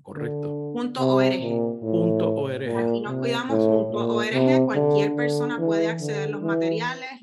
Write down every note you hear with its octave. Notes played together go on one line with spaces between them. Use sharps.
D3
C3
A#2
A2
A#2
C3
A2
A#2
C3
D3
D3
E3
D3
E3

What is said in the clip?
¿correcto? Punto .org. .org. Aquí nos cuidamos .org. Cualquier persona puede acceder a los materiales,